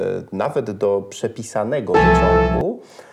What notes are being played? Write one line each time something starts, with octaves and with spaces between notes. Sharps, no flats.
C2 A#2 E3 F3 A3 A4 G#5 A5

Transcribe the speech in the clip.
y, nawet do przepisanego wyciągu,